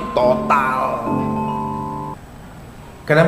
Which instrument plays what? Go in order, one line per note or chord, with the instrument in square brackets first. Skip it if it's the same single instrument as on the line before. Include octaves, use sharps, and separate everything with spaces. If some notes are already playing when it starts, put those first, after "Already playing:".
Already playing: [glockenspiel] C6
[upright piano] D2 D3 A3 C4 G4
[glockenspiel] C6
[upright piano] G2 D3 A3 C4 [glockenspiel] A5
[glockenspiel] A5
B5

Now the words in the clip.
total. Karena